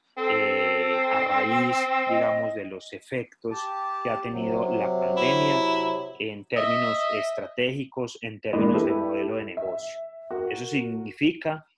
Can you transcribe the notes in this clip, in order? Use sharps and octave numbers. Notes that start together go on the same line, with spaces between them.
C4 A4
D#5
G4 A5
C3 F#3
E4
D#5 E5
E3 G#3 A#3 B3 D4
E4 G4 A4 B4
E5
F#4 A#4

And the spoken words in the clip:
eh, a raíz, digamos, de los efectos que ha tenido la pandemia en términos estratégicos, en términos de modelo de negocio. Eso significa